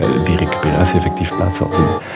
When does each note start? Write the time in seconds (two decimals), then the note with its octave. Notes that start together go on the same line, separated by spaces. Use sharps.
0.03 F#3 A#3 D4 F#4
0.46 C4 F4 A4 C5 D#5 G5
0.65 F#3 G#3 C#4 D#4
1.31 D3 G4
1.71 D#2 A2 D4 G#4 D5 D6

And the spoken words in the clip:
die recuperatie effectief plaats zal vinden.